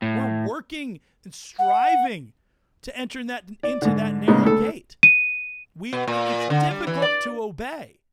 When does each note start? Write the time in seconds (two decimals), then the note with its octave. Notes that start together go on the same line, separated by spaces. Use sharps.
0.02 A2
1.58 F#5
3.63 D5
3.82 G#2 D3
4.27 A2 C#3 G#3 A#3 B3 D#4
4.44 D2 A4
5.03 D#7
5.93 B2
6.07 A#2
6.50 D3
6.71 G3
6.87 E3
7.02 D5